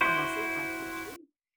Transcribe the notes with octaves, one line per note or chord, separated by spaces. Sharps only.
E4 F#4 C5